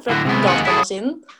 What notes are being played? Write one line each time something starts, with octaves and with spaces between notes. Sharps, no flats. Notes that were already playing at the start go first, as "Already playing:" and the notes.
A2 D3 F#4
C3 G#3 B3
D#2 D#3 F#5 G#5
E4 G#4 A4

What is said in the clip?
For at datamaskinen